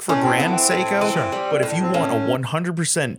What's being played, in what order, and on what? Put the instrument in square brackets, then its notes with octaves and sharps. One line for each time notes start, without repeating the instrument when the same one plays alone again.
[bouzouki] A2 [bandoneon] C#4
[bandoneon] C4
[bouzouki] E3 [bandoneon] B3
[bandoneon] C4
[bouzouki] A2
E3
G3
A2
[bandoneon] C4
[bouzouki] A2 [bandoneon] C#4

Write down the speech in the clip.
for Grand Seiko, Sure. but if you want a 100%